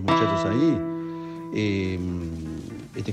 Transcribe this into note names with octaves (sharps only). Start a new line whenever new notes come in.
E3 E4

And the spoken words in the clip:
muchachos ahí, eh, este